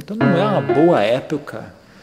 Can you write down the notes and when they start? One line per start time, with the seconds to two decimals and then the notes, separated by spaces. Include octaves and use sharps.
0.21 C#3
0.69 F4